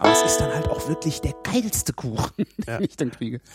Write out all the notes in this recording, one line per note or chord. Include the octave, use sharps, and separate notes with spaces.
B3 E4 A4